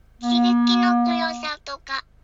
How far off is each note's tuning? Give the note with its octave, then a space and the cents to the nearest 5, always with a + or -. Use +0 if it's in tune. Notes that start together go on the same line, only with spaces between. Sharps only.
A#3 +45